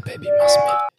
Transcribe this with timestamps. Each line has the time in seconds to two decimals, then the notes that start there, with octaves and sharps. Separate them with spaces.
0.03 F6
0.25 D5
0.41 F#5 G#5 C#6
0.68 D#6 E6